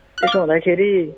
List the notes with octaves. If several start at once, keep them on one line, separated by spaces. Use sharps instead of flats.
F5 D6 F6 F#6